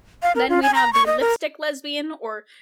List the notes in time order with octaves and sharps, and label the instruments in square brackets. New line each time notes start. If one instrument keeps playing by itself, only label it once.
[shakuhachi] F5
A#4
F4
G#5
A#5
C#6
D#5
A#4